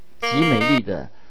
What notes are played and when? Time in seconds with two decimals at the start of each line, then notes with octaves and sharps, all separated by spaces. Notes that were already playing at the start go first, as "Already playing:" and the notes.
0.22 A#3
0.41 A#3
0.61 D#4